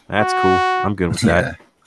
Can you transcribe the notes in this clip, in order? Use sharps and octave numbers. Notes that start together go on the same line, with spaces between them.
F#4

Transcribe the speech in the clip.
That's cool. I'm good with that.